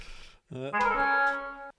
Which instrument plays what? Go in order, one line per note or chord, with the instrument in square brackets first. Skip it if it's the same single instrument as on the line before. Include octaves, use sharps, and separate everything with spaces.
[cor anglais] G#3
B4
A#4
A4
C#4